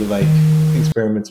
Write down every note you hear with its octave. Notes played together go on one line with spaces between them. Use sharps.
D#3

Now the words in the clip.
of like experiments